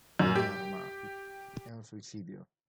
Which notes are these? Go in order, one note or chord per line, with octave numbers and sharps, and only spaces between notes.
F#2
G4